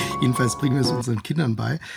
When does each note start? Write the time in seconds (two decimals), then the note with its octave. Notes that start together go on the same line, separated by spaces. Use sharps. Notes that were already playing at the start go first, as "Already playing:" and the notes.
Already playing: C#2 C#3 F#3 C#6
0.11 C#6
0.35 C#6
0.84 B2 B3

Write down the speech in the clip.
Jedenfalls bringen wir es unseren Kindern bei.